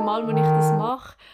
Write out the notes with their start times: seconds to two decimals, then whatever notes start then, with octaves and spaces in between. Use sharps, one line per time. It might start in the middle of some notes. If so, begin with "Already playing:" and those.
Already playing: D#4 F#4 A4
0.27 D#3